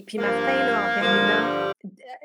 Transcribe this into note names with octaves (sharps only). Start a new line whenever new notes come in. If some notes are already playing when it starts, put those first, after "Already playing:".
G2 F3 A#3
G2 D3 F3 A#3
G3